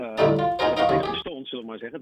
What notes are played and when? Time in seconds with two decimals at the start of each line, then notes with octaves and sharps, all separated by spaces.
0.18 A2 D3 G3 A3 D#4 A5
0.39 F4
0.59 B3 D#4 F#4 G#4 A#4 C5
0.77 D#4 A#4 F5 F#5 C#6
0.89 D#2 C#3
1.03 G4 G#4